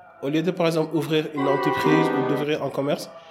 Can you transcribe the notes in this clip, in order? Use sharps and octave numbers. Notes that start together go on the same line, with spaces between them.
F#4 G4 C5 B5
G#3 B3 C4 D4 D#4 G4 A#5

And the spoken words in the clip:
Au lieu de, par exemple, ouvrir une entreprise ou d'ouvrir un commerce,